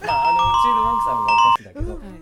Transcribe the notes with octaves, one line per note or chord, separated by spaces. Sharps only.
A#5
A#5
D6
C6
A#5
C6